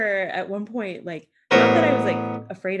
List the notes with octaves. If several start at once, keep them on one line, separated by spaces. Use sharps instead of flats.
A1 B3 A#4 C5 C#5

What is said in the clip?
at one point, like, not that I was like afraid